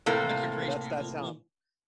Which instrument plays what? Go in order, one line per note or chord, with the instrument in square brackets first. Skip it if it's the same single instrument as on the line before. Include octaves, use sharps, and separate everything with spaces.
[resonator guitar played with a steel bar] A2 C3 A#3 A4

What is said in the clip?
Much appreciated. That's that's we'll, how we'll,